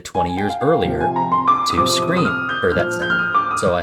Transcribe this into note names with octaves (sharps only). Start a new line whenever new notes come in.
G#5
G5
F5
F5
F5
C3 F3 G5
G#5
A#5
C6
D6
D#6
C3 F3 D6
D#6
D#6
F6
G6
A#2 F3 F6
G6
F6
D#6
D6
D#6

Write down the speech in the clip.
twenty years earlier to Scream for that sound. So I